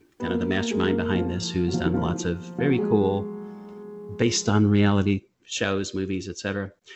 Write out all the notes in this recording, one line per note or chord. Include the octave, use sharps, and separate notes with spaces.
B3
A#3
A#3
G#3
A#3
F3
F#3
F3
D#3
F3
F3
F3
F#3
G#3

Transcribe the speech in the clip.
kind of the mastermind behind this, who's done lots of very cool, based on reality shows, movies, etc.